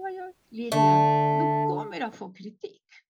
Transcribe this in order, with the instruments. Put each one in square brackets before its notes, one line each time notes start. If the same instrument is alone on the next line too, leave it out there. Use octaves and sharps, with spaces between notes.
[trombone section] D3 [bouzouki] A3